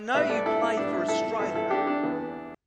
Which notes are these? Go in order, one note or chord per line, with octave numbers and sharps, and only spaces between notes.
A2 G3 B3 B4 E5
A4 D5
E4 A4
E4
A2 G3 B3 D4
E4
E4 A4
G2 E3 B3 E4 A4
E4 A4
D4 G4
D4
E2 E3 B3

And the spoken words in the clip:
know you play for Australia,